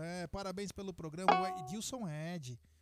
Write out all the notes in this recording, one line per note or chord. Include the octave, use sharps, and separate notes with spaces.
F#4 G#4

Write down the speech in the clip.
É, parabéns pelo programa, o Edilson Ed.